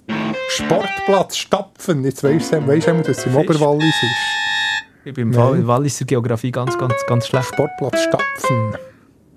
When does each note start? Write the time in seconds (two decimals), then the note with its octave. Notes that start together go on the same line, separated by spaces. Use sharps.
0.09 A2 D#3
0.34 C5
0.60 D2
0.81 G4
2.25 D#2 A#2 F4
2.39 B3 C#4 F4 A4
2.61 A#2
2.80 D4 E4 A#4 C5 F5
3.04 D3 B4 C5
3.17 F#4 G#4 C5 E5
3.80 G#5 A5 A#6
6.67 F4
6.90 C#5
7.34 B4
7.53 F#5
7.93 E4
8.19 C#5
8.44 C5